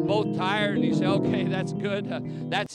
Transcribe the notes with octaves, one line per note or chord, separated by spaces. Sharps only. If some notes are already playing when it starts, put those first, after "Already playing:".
Already playing: D#3 F3 E4
B2
G#3
G#3
D3 G#3
D#3 B3
D3 E3 B3
B2 E3 F#3
F3 G3 B3
D#3
D#3
G#3
D#3
B3
D#3
B3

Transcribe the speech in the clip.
both tired, and you say, "Okay, that's good. Uh, that's